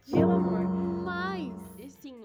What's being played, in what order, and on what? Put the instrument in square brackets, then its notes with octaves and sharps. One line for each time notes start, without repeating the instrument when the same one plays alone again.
[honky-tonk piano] C#2 F#2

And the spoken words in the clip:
Pelo amor. Demais. E sim,